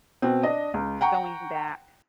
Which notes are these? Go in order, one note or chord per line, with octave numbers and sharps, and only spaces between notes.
B2 C4
D4 D#5
C#2
F#5 G5 A#5 C#6